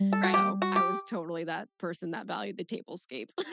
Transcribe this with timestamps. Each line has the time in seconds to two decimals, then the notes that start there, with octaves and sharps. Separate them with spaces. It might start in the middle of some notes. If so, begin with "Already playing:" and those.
Already playing: G3
0.13 A4
0.23 F#4
0.34 G4
0.62 F#4
0.76 G4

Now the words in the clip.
Right. So I was totally that person that valued the tablescape.